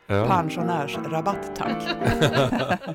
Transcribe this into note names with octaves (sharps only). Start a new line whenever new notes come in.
F2 C3 D#3 G3
A#2 F#3 A#3
A2 E3 A3
D2 D3 G3
E3 A3 D4 F4 A4
G2 D3 G3 A#3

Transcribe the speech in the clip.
Ja. Pensionärsrabatt, tack.